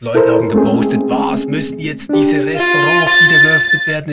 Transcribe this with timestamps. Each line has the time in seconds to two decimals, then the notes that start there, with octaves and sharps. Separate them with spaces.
0.14 E4 A4 A#4 C5
0.53 G#3 A3 C4 C#4 G#4
2.09 D4 G4
2.55 F4
3.09 A6